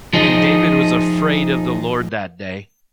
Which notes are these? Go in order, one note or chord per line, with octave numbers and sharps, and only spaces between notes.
F3 D#4 G#4 D#5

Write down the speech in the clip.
And David was afraid of the Lord that day.